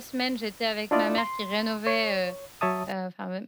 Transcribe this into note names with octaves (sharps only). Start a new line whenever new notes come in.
D4 E4 F4 D5 D#5
C6
C#5
F#3 C#5 E5 A5 D#6